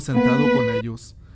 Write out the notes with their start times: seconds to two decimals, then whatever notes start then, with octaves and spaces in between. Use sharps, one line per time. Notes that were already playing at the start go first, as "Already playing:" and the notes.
0.15 A#3 B3 B4